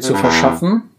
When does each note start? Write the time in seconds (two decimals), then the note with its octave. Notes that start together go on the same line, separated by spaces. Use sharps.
0.02 C3
0.13 G2
0.23 E2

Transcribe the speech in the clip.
zu verschaffen.